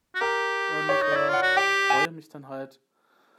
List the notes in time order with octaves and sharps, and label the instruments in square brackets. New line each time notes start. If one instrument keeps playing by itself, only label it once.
[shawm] F#4
[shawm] G4 [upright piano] A#4
[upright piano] C#5
[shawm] D#4
[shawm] E4 [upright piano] D5
[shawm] F4 [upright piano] F#5
[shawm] F#4
[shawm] G4 [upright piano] G5
[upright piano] G#5